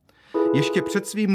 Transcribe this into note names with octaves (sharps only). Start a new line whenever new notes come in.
E4 F4 G#4 A4 B4